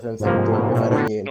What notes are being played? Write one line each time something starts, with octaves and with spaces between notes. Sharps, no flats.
G#2
G2 C3 F3 A#3
G#2
A2
A#2
B2
A2 D3